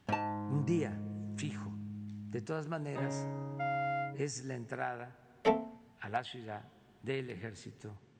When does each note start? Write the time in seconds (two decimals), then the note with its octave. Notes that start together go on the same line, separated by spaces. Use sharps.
0.09 G#2 A5
2.95 C#3 D#4
3.60 F5
5.45 A3 A#3 C4 A4 C5